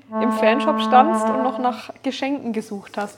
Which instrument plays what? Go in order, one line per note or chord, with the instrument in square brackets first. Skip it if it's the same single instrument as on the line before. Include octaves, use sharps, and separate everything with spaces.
[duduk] A3
A3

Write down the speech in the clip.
im Fanshop standst und noch nach Geschenken gesucht hast.